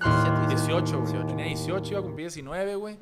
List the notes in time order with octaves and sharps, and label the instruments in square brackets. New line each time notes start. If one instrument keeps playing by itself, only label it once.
[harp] D#2 A2 C6 F6 F#6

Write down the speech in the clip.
¿17? 18, güey. Tenía 18, iba a cumplir 19, güey.